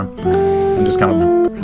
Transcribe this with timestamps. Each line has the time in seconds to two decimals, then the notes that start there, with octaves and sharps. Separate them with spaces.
0.25 F#4
0.34 G4
0.77 F#4
1.10 E4
1.20 F4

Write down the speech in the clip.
him and just kind of